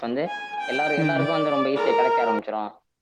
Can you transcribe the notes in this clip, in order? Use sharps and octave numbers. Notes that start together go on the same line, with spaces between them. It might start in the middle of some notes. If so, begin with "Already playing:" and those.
G#5
G5
D5
A#4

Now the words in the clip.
வந்து எல்லாரும் எல்லாருக்கும் வந்து ரொம்ப ஈஸியா கிடைக்க ஆரம்பிச்சிடும்